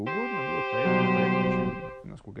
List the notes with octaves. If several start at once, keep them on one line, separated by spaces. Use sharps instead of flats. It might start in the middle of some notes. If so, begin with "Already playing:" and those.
G4 C5
B2 F#3 G3